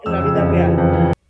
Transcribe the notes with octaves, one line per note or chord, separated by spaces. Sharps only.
F2 E6
C#3
F2
F2
E3
F2
E3